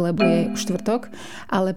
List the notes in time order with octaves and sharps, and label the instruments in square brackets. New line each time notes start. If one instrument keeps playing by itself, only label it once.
[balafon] G#3 B3 G4 E5